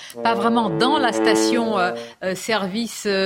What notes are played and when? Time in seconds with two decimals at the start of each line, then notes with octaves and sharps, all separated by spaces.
0.16 A#2
0.62 A2
1.10 A2
1.58 A#2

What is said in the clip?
pas vraiment dans la station service